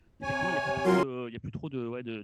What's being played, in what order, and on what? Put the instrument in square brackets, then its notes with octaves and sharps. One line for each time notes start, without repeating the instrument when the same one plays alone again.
[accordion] C3 C#5 G#5
[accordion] C3 A#4 C6 [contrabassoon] F#3 [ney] F4